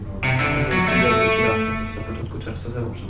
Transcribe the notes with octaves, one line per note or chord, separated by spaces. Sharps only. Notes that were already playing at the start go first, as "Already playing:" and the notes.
C3
D3
F#3
A3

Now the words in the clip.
pewnie pójdziemy do kina jakoś na początku czerwca załóżmy.